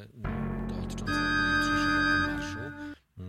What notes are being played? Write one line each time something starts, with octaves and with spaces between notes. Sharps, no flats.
F#1 A3
D4 D#6 G6 G#6